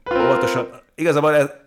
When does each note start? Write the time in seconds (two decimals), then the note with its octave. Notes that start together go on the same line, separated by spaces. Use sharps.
0.06 B4
0.11 F4
0.15 C4
0.20 A#4